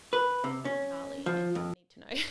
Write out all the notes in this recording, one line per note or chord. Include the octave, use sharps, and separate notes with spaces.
B4
C3
C#4
F3
F2